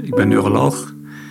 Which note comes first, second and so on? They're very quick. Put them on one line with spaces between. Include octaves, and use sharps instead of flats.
B4 C#4 F#4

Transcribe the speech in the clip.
Ik ben neuroloog